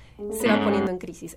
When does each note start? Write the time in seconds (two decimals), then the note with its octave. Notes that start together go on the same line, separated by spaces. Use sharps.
0.19 G#3
0.30 A3
0.40 B3
0.46 A2
0.49 G#2 A3 C#4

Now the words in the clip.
se van poniendo en crisis.